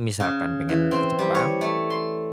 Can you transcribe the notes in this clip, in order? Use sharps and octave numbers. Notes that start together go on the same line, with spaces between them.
C#3
E3
C4
G3
C#5
A3
C6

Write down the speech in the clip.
misalkan pengen ke Jepang,